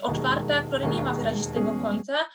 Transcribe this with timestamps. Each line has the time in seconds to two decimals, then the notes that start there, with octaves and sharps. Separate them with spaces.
0.08 E1 D#2 D#3 G#3
0.82 E1 D#2 D#3 G#3
1.56 E2 B2 G#3 C#4 G#4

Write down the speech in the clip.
otwarta, która nie ma wyrazistego końca,